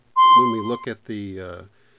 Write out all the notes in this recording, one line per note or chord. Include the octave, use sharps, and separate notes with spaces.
C6